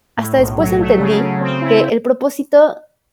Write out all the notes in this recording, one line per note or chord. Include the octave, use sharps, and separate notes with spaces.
A2
B1
F#3
A3
C#3
C#3
C4
E4